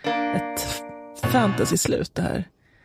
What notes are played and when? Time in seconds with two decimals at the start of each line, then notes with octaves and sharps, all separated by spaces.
0.04 A#3 D4
1.23 A1 B2